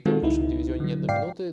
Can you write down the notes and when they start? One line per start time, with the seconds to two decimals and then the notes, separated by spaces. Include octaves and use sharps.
0.06 D#3 G#3 C4 F4 F#4 A4
0.23 C#2 D#4 E4
0.80 D3 F#3
1.08 G#2 D5 F5 G5 C7